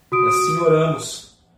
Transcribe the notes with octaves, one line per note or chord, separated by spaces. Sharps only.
F#4 D#6 D7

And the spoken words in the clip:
E assim oramos